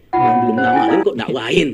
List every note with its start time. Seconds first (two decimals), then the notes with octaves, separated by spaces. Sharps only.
0.13 D#4 F4 F#5
0.27 C#5
0.57 C5 F#5
0.73 E4 G5 G#5
0.88 D5 F5 A#5 D#6 E6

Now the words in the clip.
Orang belum ngamalin kok dakwain.